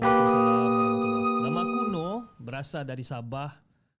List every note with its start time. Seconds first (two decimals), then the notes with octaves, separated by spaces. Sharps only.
0.02 A#3 G4 B4
0.27 D#6